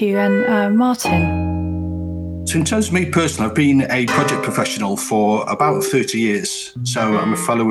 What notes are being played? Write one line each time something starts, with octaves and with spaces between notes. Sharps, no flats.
B4
F2 D#4 G#5
C4 B4 C5 D5 D#5
G4
B2
D#4 G#5 C6 G6
D#3 F3 G#4 A4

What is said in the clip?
you, and uh, Martin. So, in terms of me personally, I've been a project professional for about 30 years. So, I'm a fellow